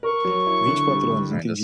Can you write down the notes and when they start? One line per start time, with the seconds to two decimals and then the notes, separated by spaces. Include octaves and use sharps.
0.03 A#4 C#6
0.25 F#3
0.47 E4
0.67 D3
0.88 G3
1.10 D3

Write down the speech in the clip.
24 anos, Ainda entendi.